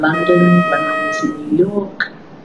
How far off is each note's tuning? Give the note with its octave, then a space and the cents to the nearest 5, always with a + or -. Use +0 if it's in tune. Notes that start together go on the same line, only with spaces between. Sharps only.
D#5 +30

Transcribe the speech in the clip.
London, when I was in New York,